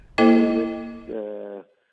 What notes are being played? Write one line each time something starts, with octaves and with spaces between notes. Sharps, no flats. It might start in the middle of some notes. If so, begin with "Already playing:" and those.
A#3 E4 A4 C5 D#5